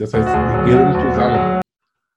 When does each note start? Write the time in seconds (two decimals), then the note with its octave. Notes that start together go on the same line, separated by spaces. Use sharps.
0.14 D2
0.26 F#4
0.33 D2 G#4
0.54 F#3
0.74 D2 F#4
0.94 D2
1.01 F#4
1.14 D2 G#4
1.28 F#4
1.34 F#3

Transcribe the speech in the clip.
Das heißt, die gehören ja. zusammen.